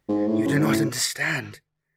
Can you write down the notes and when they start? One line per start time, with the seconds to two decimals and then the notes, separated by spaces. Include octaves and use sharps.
0.09 G#2
0.28 A2
0.45 F#2
0.59 G#2
0.64 A2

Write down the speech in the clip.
you do not understand.